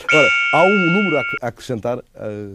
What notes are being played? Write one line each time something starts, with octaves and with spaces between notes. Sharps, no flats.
F6 C#7 D7 E7 F7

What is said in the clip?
Agora, há um número a acrescentar uh,